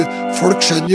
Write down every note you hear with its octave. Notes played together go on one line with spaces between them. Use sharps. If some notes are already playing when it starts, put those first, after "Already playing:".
Already playing: G3 B3 D4 F5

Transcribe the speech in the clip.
du. Folk skjønner